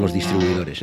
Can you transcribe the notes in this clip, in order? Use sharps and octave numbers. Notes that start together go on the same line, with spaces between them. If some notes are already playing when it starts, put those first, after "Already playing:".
Already playing: F3
F#2
G2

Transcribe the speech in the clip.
los distribuidores.